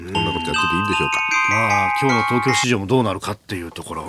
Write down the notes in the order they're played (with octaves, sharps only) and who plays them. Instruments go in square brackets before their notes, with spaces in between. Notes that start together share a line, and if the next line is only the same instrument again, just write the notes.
[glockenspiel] A5 F7 G7
C6 D#6 G6 E7 F#7
A5 D#7 F7
C#7 D#7
C6 D#6 G6 C7 D7
D7
B6 C#7
G#5 B6 C#7
C#6 F6 B6 C#7
G#5 A#6 C7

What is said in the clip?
こんなことやってていいんでしょうか。まあ今日の東京市場もどうなるかっていうところ。